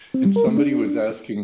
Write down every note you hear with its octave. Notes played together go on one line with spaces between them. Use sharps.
C4
G3
A#4
A3
D4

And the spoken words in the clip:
and somebody was asking